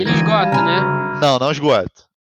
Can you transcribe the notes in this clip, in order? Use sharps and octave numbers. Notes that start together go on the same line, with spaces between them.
G#1 D3 E3 A#4 G#6 A#6 D#7
G3 F5 A5
C#3 G#5 A#5 B5 F6
G1 F#2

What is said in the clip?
E ele esgota, né? Não, não esgota.